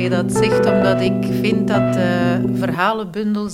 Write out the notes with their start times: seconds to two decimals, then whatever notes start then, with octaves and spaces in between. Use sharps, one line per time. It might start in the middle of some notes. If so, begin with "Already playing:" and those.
Already playing: B2
0.13 G3
0.36 B2 A4
0.52 B4
0.59 G3
0.67 E5
0.82 B2 E5
1.06 G3
1.29 B2
1.52 G3
1.74 B2 E5
1.98 G3
2.21 B2
2.44 G3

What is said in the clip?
je dat zegt, omdat ik vind dat verhalenbundels,